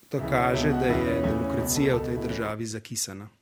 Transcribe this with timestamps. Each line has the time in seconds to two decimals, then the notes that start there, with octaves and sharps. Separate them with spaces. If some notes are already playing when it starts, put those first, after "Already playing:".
0.19 C#2 C#3 E3 E5
0.36 C#5
0.54 C#2 B2 E5
0.71 F#5
0.89 E2 C#3 E3 E5
1.07 C#4
1.23 E2 C#3 E3 A3
1.41 C#4
1.58 C#2 F#4
1.61 B2
1.76 A4
1.93 C#2 A4
1.96 B2
2.04 F#4
2.16 E4
2.28 E3 C#4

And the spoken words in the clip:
to kaže, da je demokracija v tej državi zakisana.